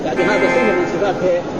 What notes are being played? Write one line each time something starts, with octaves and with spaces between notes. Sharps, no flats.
F3 G#3 C4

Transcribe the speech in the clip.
يعني هذا صفة من صفات إيه؟